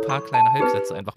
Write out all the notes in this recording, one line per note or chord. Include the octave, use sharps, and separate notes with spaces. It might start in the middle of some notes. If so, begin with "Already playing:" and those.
Already playing: E4 A4 C#5
C#6
A5
D#4 G4 B4